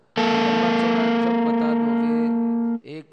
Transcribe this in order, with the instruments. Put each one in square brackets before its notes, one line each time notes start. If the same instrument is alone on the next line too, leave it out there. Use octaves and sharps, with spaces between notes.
[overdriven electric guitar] A#3 A4